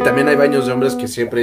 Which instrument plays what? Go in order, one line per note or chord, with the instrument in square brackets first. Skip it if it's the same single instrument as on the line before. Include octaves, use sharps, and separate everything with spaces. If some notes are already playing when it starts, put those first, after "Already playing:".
[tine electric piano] B3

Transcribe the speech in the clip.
también hay baños de hombres que siempre,